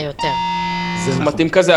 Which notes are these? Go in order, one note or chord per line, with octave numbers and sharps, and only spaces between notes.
F3 A#5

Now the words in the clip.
יותר. זה נכון. מתאים כזה